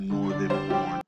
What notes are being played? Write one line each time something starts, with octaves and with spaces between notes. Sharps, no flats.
D3
D3 D5
G3 C5
G3 G4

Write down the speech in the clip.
northern born